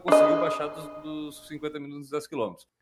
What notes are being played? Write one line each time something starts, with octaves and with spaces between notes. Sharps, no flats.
D4 D#5